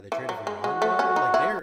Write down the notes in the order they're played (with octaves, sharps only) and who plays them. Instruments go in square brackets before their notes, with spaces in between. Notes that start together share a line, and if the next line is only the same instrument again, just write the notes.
[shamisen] E3
F#3
G#3
[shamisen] G#3 [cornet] F#4
[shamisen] A3
C#4
D#4
E4